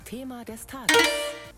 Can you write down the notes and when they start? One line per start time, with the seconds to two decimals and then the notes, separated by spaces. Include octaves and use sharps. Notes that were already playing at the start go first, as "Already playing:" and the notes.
0.89 D#4
0.94 A#4
0.99 E4
1.04 D5